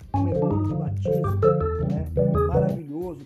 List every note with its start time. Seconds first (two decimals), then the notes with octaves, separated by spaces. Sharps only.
0.14 G2 C#4
0.32 D3 F3
0.42 D4
0.51 G2 D#4
0.69 D3 F3
0.87 G2
1.06 D3 F3
1.24 G2 G4
1.43 D3 F3 A4
1.61 E2 A4
1.79 C#3 E3 G3
1.98 E2
2.16 C#3 E3 G3
2.34 E2 G#4
2.53 C#3 E3 G3